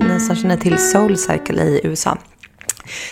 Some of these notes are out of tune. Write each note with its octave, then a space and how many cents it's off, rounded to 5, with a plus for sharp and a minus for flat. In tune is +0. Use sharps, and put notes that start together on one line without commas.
A3 +40
F#4 +10
D4 -25